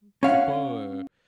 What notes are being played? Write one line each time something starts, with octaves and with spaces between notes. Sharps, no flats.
C#4 F5 F#5